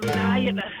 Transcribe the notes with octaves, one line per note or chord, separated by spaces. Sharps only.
A#2
D3
G2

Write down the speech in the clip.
nej, jeg,